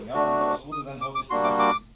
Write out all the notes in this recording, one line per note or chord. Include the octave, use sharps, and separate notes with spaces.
A3 D4 F#4
D#6
D6
D6
G3 A#3 D4 F#4 C6
D6
D6